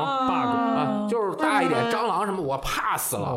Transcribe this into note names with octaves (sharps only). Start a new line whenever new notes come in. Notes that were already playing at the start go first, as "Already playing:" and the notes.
C4
D#4
C#4
C4
A#3